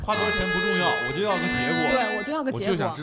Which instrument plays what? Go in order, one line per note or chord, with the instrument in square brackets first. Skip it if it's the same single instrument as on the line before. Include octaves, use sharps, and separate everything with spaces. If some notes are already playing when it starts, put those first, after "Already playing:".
[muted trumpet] G#4 [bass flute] A4
[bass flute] B3 [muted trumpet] D4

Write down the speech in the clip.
花多少钱不重要，我就要个结果。对，我就要个结果我就想知。